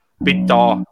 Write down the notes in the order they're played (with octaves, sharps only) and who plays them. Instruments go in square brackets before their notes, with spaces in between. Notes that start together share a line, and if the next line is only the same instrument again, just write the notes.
[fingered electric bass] F#3 B3 D4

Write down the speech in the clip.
ปิดจอ